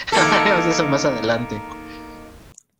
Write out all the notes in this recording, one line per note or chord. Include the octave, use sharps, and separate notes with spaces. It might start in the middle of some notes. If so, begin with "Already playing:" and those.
D#3 A#3 A4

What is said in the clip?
hablaremos de eso más adelante.